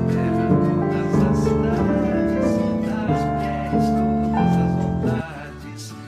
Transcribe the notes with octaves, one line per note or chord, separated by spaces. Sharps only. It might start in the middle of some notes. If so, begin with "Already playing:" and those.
Already playing: F2 C3 F3 A3
F4
E4
F4
G1 G2 D3 F3
G4
E1 D2 D3 G3
A4
F4
B1 A2 G3 G4
D4
D4
E4
C5
B1 A2 E3 B3 D5
D2 D3 A3 F5
D2 D3 A3 F5
A5
F1 F2 C3 G5
B2 A3 A4